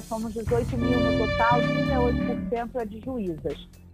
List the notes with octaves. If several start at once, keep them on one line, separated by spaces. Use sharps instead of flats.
F1 A#1 B2
F2 D5
D1 D#3 A3 A#3
C#2
F#3 G#3